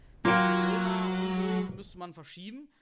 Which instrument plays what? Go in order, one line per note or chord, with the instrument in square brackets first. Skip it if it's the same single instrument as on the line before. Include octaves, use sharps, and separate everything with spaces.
[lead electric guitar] F#3 [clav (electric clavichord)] A#3 G5 [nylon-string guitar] F4